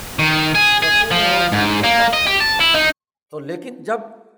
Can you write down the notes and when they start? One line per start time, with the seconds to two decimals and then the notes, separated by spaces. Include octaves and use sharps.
0.19 D#3
0.55 G#4
0.83 G#4
1.11 F3
1.52 G#2
1.83 A#3
2.13 D#5
2.26 G4
2.40 A5
2.60 E4
2.75 D#4